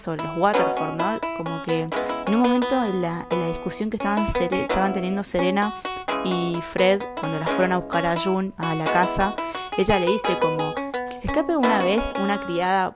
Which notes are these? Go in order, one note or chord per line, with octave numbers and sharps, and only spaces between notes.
E4
B2 F#3 B3 C#4
C#4
E4
E4
C#4
B3
C#3 G#3 B3 E4
E4
C#4
B3
B3
E3 B3
C#4
E4
B3
C#4
C#3 F#3 B3 E4
C#4
F#4
F#4
C#3 E3 G#3 G#4
F#4
E4
B3
B3
E4
C#4
C#3 E3 G#3 C#4
C#4
E4
F#4
E3 G#3 B3 F#4
E4
F#4
E4
F#4
G#4
G#4
B4
B2 B3 G#4
B4
G#4
C#4
B3
C#4
C#3 G#3 B3 E4
F#4
C#4
C#4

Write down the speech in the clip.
sobre los Waterford, ¿no? Como que en un momento en la, en la discusión que estaban, estaban teniendo Serena y Fred, cuando las fueron a buscar a June a la casa, ella le dice como que se escape una vez una criada,